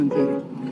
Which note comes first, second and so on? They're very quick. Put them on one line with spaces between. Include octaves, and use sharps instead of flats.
B4 G#4 C#4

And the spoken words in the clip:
entero.